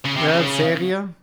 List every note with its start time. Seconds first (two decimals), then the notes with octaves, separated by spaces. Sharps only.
0.05 C#3
0.17 C3
0.28 C#3
0.39 C#3